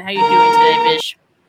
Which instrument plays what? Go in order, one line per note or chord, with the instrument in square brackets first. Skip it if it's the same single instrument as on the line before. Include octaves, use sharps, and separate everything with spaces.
[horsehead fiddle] A#4 A#5